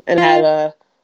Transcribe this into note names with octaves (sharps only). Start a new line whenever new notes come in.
F4